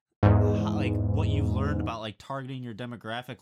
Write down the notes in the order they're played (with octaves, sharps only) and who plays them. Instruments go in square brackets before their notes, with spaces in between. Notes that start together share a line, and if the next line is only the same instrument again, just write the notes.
[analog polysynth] E2 G#2